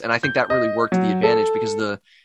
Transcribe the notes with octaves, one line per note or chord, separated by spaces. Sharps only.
G6
D#5
F#3
A4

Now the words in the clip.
And I think that really worked to the advantage because the